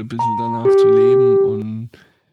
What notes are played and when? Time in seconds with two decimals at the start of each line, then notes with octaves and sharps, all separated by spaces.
0.19 A#5
0.65 G4